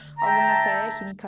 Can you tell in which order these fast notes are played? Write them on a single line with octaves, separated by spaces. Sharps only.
A#5 E5 G5 A5